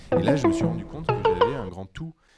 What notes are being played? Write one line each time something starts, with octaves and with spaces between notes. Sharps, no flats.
A2 E3 B3 B4
C#4 C#5
E4 E5
A2 E3
B2 G#4 G#5
A4 A5
A#4 A#5